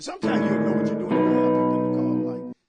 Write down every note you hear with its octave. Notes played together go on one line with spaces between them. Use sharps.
A2 D3 D#3 G#3
B2 F#3 D#4 B4